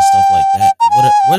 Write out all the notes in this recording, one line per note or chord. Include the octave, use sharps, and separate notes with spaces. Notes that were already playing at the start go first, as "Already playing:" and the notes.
Already playing: G5
G5
A#5
G#5
G5